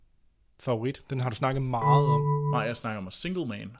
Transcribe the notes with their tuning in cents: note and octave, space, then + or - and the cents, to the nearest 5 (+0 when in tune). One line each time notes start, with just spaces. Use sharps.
D3 +0 A4 -25 B5 +0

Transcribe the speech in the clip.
favorit. Den har du snakket meget om. nej, jeg snakker om A Single Man.